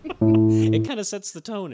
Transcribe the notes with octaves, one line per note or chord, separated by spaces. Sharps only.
A2